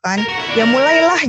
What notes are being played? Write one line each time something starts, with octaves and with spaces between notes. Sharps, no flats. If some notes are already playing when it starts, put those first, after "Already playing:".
A#4
F#4
E4
D4
A#4